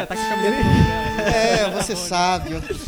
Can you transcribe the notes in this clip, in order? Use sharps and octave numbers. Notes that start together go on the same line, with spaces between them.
A3 A5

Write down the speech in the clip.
Já tá com a camiseta Umbrella aí. É, você sabe.